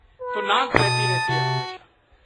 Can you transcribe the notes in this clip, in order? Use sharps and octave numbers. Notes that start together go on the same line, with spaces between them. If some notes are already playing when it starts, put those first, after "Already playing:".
B4
B2 A5 D#6
C3 F#4